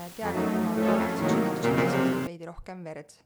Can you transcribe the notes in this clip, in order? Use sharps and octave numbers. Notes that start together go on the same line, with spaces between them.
F2
F#2 F#3 A3 D#4
A2 F3 A3 C#4 A4 C#5
F#2
F2
A2 C3 D#3 F#3 A#3 D#4
F2 A#2 C#3 F#3 C4 D#4
A#2
C3